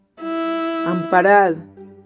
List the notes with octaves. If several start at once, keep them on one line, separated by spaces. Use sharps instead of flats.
E4